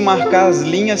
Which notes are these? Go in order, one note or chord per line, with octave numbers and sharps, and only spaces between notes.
B4
F5
A4
F4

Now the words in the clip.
marcar as linhas